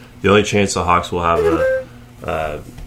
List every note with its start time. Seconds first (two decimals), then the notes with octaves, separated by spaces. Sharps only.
1.36 A4
1.44 G#4
1.51 E4
1.58 C5